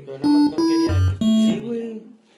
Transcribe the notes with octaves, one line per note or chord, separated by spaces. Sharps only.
D4
E4
F#2
A3